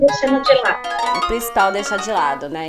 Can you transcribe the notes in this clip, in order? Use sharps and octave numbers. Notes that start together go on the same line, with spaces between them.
G#4 B5
C#4 C#6
F#4 D#6
B3
F4
G#5
A#5
B3 B5
C#6
F4 D#6
A#3
F#4 F6
C#4
F6
F#4 D#6
B3